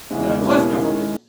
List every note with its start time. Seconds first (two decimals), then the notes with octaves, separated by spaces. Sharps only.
0.10 E2 C#3 G#3 C#4 E4
0.41 B2 A#3 C#4 E4 G4
0.72 D#3 G#3 C#4 E4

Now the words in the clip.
that I've left government